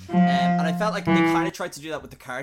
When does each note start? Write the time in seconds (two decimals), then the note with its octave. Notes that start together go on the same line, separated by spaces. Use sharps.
0.10 F3
1.07 E3